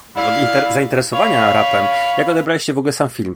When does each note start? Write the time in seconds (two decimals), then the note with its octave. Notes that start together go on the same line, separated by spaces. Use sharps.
0.16 E4 D5 F5
1.13 C#5 F5 B5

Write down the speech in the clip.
od inter, zainteresowania rapem, jak odebraliście w ogóle sam film?